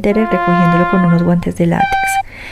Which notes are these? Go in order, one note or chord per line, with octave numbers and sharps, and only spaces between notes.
F4
G5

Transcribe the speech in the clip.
Derek recogiéndolo con unos guantes de látex.